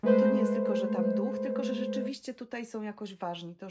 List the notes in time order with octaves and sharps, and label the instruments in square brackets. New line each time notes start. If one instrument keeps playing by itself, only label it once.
[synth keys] G#3 A3 B4 C5